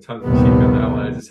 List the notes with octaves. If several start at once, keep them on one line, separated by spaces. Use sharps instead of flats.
A#1 D#2 C3 D#3 G3 B3